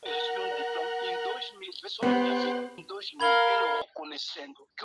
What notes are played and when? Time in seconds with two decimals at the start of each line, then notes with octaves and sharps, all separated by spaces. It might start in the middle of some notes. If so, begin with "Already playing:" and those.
0.06 A#4 F#5
2.03 B3 G4 C5 F#5
3.20 A#4 F5 B5 G#6 G7